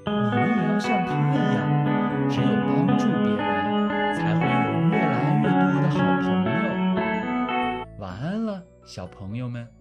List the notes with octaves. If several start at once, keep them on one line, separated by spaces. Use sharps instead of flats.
G#3
B3 F#4
G#3
B3 F#4
D3
G#3 B3 D4
D3
G#3 B3 D4
C#3
G#3 B3
C#3
G#3 B3
G#3
D4 G#4
G#3
D4 G#4
E3
A3 C#4 F#4
E3
A3 C#4 F#4
D3
F#3 C#4
D3
F#3 C#4
F#3
A3 E4 A4
F#3
A3 E4 A4
B3
F#4 A4